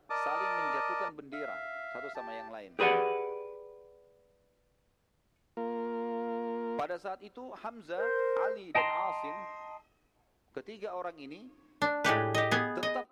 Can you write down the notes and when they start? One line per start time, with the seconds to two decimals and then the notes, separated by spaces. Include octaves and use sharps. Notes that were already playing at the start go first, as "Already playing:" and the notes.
0.10 A#4 D5 D#5 A5 D6 D#6
1.33 E5 F5
2.15 G4 A5
2.79 G4 G#4 B4 D5 F#5
5.57 A#3 F4 A#4
7.97 A#4 C5
8.75 D#5 G5 A5 A#5 C6
11.82 D4
12.04 A2 G#3 G4 B4
12.34 G4 D#5
12.51 B3 G#4
12.83 D#5